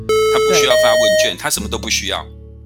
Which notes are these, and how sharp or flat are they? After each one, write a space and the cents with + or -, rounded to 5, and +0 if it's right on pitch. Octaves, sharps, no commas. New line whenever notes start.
A4 -20
D#5 +5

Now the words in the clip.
他不需要发问卷，他什么都不需要。